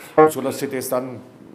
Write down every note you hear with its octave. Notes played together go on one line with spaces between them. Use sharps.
D#3